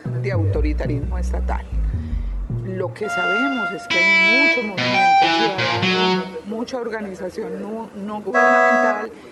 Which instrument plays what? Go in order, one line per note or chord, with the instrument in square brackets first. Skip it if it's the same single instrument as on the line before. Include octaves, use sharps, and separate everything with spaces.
[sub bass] B2
G2
A#1
B2
B1
G#1
D#2
F#1
A#2
[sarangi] F5
[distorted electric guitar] E4
B2
G5
E3
A#2
F#3
[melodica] B3 C#5 E5